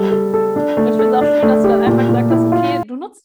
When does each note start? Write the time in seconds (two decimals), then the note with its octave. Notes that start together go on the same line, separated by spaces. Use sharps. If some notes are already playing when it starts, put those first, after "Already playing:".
Already playing: G3 A4
0.11 A4
0.34 A4
0.56 D4
0.77 A3
0.99 A4
1.21 D4
1.43 A3
1.64 G4
1.87 A#2
2.09 A#2
2.30 E4
2.52 F4